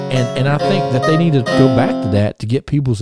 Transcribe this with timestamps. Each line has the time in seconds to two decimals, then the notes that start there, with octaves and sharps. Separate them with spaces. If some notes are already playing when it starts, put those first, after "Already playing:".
Already playing: C#3 F#3
0.16 E5
0.60 C#3 F3
1.03 D#5
1.46 C3 F3 D#5